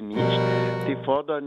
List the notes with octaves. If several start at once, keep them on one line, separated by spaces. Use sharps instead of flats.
B2 F3 G3 F#4 A#4